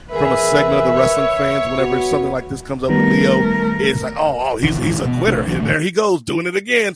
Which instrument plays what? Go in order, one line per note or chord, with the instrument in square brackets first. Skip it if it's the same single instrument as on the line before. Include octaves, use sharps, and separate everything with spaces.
[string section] E2 G#4 [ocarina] A#4 [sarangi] B4 [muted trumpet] E5
[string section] C#5
[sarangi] B3 [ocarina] F#4
[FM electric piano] D#3 G3 B3 [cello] A3 A#4
[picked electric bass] E1 A#1 D3 E3
D#1 D#2 G#2 E3
B2 B3
A#1 C3 A3 D4
C2 E3 F#3 D4
A2 D3 A3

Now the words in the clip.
from a segment of the wrestling fans whenever something like this comes up with Lio. is like, oh, oh, he's he's a quitter. There he goes doing it again.